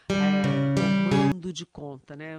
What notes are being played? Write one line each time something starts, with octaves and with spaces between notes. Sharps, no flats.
G3
C#3
G3
C#3 G#4